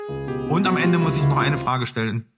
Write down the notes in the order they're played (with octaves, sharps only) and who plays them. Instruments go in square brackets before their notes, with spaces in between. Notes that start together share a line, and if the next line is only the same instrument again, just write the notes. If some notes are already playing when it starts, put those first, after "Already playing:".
Already playing: [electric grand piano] G#4
[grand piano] C#2
[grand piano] B2 [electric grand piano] G4
[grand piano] B2
[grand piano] C4 [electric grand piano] F#4
[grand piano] G3 [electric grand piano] F4
[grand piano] C#2 [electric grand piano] E4
[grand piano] C#2 [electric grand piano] E4
[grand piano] C4 [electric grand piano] F4